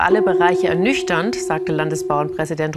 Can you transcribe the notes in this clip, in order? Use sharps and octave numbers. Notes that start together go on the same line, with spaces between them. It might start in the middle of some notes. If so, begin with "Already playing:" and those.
F4 F#4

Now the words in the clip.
alle Bereiche ernüchternd, sagte Landesbauernpräsident